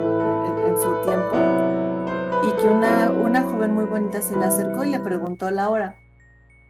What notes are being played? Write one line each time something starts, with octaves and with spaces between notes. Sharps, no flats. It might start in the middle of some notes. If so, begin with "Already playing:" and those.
Already playing: A2 E3 A3 E4 B4
A4
A4
B4
D5
C3 F#3 B3 E4
C5
B4
A4
F#3 C4 E4 B4
C3 E3 G3 B4